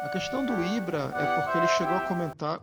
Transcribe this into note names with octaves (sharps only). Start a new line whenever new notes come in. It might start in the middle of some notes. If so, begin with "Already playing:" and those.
Already playing: D5 F#5
A3 E4 G4
B3 E4 G4 D5 F#5
C5 E5
C4 E4 G4 E5 G5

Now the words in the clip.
A questão do Ibra é porque ele chegou a comentar.